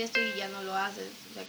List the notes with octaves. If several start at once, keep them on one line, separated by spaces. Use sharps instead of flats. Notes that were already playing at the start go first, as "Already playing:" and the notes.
C5